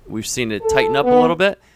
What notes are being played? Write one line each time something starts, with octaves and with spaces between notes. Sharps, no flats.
A4
B3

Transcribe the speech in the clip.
We've seen it tighten up a little bit.